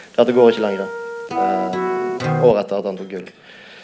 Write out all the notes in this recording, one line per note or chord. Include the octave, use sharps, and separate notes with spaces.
A#4
B3 E4
E4 F#4
B2 D#3 C5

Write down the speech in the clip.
dette går ikke lenger. Uh, året etter at han tok gull.